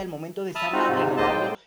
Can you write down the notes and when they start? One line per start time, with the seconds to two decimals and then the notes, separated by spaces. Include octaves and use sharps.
0.55 E5 A5 B5 D#6 F6
0.73 C4 D#4 F4 F#4
0.88 G#2 C3
1.17 A2 G#3 A#3 C5 D#5 A5
1.30 A2 G5